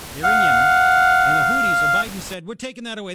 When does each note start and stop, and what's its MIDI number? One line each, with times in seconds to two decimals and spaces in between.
0.24 2.01 77
0.24 1.60 78